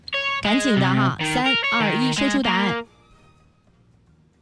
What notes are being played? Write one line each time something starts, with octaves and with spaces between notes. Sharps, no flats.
C#5
G#3
C3
D#3
A#4
C#5
D#3
G#3
A#3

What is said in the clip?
赶紧的哈，三二一，说出答案。